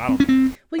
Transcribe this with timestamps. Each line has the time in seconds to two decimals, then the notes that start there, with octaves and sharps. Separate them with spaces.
0.09 C4
0.20 C#4
0.29 C4